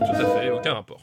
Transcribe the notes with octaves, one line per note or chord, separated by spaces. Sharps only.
F5
D#4
B4